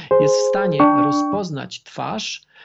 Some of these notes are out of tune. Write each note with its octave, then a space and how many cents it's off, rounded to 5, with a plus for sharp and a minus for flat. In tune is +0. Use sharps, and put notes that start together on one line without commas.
G#4 +0 C5 +0
D4 +0 G5 +0 C#6 +25